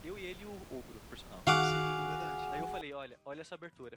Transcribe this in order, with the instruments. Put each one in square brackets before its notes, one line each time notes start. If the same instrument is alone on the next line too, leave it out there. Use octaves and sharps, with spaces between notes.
[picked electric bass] D#3 [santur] F#4 G#4 [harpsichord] F5 F#5 D6